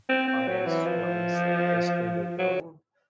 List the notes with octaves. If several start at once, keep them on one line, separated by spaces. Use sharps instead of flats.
C4
C4
F#3
E3
F3
F#3